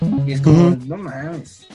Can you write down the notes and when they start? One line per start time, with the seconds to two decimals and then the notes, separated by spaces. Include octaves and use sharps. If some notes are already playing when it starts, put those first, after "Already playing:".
0.02 E3
0.07 G#3
0.12 C#4
0.17 C#3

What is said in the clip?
Y es como, no mames.